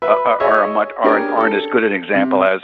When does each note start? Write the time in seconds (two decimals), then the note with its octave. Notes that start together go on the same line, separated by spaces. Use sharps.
0.02 B4 E5
0.40 G#4 C#5 D#5 E5
1.04 C#4 D4 G4 G#4 A#4
1.37 A4
2.14 C3